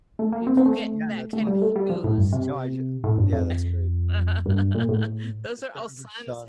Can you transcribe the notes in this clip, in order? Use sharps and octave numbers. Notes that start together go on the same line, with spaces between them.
A3
A#3
C4
C4
A3
A3
G3
A3
G3
F3
A2
G2
C3
A2
G2
F2
G2
A#2
A2